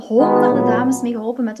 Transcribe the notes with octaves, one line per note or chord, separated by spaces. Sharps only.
D#3 G#3 B3
A#2 F#3 B3